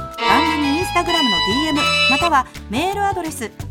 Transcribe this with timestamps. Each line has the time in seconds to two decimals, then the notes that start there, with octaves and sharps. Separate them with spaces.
0.18 A#3 E4
0.61 G#5
1.08 B5
1.75 D5 E6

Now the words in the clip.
番組インスタグラムの DM またはメールアドレス